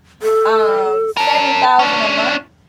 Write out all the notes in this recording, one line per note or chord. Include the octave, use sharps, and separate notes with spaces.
A4
C#4 A#4 A5
C#4 D4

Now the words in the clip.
Um, seven thousand a month.